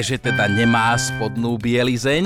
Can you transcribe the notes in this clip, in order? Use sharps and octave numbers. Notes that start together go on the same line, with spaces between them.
C3 G5
A#2
C3